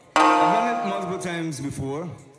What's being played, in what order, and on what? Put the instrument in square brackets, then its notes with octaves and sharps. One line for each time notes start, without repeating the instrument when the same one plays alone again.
[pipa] D#3 F3